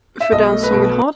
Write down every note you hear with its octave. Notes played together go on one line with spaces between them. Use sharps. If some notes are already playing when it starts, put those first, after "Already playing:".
E5
B1 D#5
A3
B4
B2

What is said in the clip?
för den som vill ha